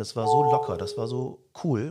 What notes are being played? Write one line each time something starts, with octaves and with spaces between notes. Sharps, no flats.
A4 F#5 A5
G#4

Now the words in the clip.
Das war so locker, das war so cool.